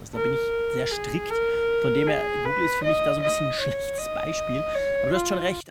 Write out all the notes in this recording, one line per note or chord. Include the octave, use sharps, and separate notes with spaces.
A#4
G#4
A#4
G#4
B4
D#5
D#5
C#5
D#5
C#5
F4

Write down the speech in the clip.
Also da bin ich sehr strikt. Von dem her, Google ist für mich da so ein bisschen ein schlechtes Beispiel. Aber du hast schon recht.